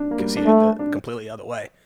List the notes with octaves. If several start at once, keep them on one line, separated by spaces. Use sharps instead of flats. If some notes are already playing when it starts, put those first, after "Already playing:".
Already playing: D4
A#3
G3
D4
A3
D4